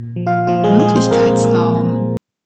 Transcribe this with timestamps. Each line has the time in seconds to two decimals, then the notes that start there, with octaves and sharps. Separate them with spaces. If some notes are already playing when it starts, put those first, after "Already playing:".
Already playing: A#2
0.16 F3
0.26 F4 F5
0.47 A#2 F3 F4
0.64 G#3 G#4
0.79 F3 G#3 G#4
0.95 C4 C5
1.11 A#2 A#3 A#4
1.44 F3
1.75 A#2